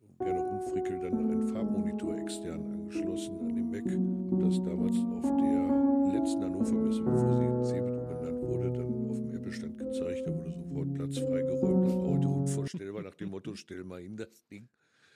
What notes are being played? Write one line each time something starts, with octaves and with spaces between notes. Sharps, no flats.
F#4
F#4
A3
G#3
E4
G#3
E4
A#3
F#3
F#3
A#3
C#4
C#4
E4
A3
B2
B3
B3
B2
A3
A3
C4
F3
C#3
C4
F#3
C#3